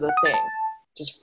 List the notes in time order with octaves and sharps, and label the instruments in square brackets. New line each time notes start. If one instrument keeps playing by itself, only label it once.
[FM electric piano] F#5
D#6
A6
A5